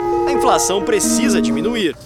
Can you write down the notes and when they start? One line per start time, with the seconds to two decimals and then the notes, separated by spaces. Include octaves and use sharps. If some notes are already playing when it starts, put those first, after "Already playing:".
Already playing: F4 G#4
0.13 A#4
0.35 G#4 A#4
0.58 F5
0.81 D#4 A#4
1.03 A#3 D#4
1.25 G#4
1.49 C#5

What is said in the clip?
a inflação precisa diminuir.